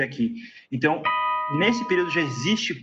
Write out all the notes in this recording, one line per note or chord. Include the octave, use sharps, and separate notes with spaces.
D#5 B5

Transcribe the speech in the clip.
aqui. Então, nesse período já existe